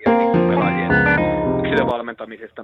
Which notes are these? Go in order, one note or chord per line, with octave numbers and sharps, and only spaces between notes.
A#3 C4
F3
C#4
F3 C4
C#2 B3
D4
F3 D#4
C3
A#3